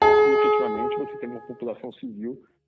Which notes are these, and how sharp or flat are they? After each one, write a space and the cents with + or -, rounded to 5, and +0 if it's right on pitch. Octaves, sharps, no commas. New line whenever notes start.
G#4 +30
G#4 +10